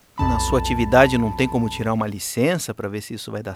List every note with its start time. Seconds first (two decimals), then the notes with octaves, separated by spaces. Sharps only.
0.18 B1 F2 A5 B5